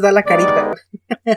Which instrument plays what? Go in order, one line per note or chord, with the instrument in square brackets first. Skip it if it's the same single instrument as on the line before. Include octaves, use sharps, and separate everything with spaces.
[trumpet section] G#3 B3 D#4 G4 D5